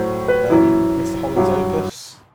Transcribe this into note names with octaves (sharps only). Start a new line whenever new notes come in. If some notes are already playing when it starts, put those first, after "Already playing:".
Already playing: A2 F#3 C5
B4
F#2 E3 E4
G2 F#3